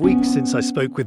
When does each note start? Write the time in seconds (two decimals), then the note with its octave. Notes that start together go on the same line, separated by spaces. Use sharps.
0.04 B3 C#4